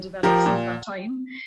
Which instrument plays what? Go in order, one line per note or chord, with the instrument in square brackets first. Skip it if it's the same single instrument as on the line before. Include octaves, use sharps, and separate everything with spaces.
[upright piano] F3 G4 A#4
A#2